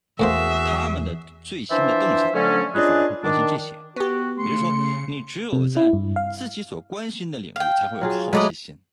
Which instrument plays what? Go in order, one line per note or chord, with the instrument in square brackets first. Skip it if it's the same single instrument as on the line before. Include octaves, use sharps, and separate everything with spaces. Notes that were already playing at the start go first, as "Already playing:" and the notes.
[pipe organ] E2 [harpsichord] A2 A#3 C5 [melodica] F#4 G#4 [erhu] E5
[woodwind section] E3 F3 D4 C5 D5 E5
D3 F3 F#3 A3 C#4
C#4 D4 F4 G#4 B4 D#5
D#3 D4
[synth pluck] B3 G4 [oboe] F#4
[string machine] C#3 C#7 [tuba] A3 [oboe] C6
[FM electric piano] C3
E4
G2
F5
[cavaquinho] F5 G5
[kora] F#3 F4 G#4
[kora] F#3 G#3 A3 [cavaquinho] B4 D5 D#5